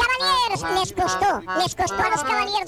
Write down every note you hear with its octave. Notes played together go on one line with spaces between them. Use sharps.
F#3
E3
F#3
F#3
G3
F#4
E4
D4
C4
B3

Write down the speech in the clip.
Cavaliers les costó, les costó a los Cavaliers,